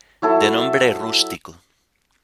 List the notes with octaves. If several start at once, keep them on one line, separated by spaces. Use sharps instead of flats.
F#3 E4 A4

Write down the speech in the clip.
de nombre Rústico.